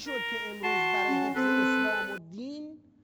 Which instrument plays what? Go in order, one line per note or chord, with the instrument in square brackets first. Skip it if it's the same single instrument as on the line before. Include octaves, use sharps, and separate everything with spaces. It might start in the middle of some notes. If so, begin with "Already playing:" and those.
[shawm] A#4
[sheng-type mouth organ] F#4 A5 [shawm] C6
[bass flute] C#4
[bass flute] C4 [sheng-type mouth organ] A4 [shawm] B4